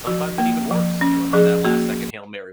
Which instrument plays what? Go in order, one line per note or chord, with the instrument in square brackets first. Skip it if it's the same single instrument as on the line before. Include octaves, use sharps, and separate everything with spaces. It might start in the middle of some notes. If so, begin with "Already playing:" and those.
[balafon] F3 F#4
A#3
F3
C#4
F3 G#4
A#3 F#4